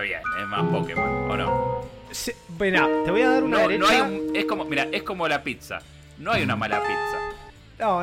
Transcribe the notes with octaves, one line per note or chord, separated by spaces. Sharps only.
D#6 F#6 D7
C3 E3 F3 G#4 A5
C2 G#3 B3 C#5 G5 D#6 C7
B2 B4 C5 A#5
D#4 A#4
C2 G#2
G#4 F5
A5